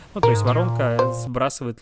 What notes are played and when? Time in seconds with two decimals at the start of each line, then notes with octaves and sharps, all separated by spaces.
0.23 A#2 A#4
0.35 G#2
0.47 A#2
0.99 C5